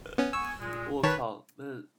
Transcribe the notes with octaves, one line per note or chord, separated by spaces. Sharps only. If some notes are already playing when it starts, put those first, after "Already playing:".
B3 C#4
B3 G#5 C#6 E6
A#2 G#3
D#3 B4 C#5 A5